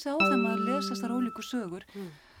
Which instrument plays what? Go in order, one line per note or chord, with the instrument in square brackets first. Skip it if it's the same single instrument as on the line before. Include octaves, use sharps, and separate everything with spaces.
[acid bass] G3 [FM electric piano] E6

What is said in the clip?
sig á þegar maður lesa þessar ólíku sögur mm.